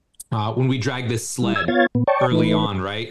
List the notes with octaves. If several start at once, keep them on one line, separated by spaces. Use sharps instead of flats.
G3 E4
E6 G#6
B3 F4 C#5 F5 G#6 A6
A#2 B3
C#5 D5 G5 A5 C#6
E3 A3 D#4 B4